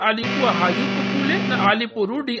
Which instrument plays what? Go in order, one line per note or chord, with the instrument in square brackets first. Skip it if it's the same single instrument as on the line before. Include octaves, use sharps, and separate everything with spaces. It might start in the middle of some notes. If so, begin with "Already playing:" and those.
[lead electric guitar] B2 G3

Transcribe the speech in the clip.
alikuwa hayupo kule na aliporudi